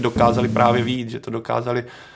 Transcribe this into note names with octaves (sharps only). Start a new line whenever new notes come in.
F#2 A2 C#3 A3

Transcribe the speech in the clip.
dokázali právě výjít, že to dokázali